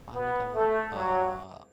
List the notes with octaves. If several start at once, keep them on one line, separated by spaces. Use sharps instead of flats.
B3
A3
F#3